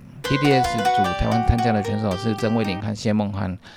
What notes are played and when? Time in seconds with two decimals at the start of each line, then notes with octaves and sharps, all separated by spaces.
0.24 B4 C5 C6
0.44 F#4 F#5
0.51 B4
0.64 F4 F5
0.78 B4
0.85 F#4 F#5
1.04 G4 D5 G5
1.31 F#4
1.58 F#4
1.84 A#4
2.11 G4
2.38 G4
2.64 D#4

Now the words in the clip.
TDS 组台湾参加的选手是曾卫林和谢梦涵。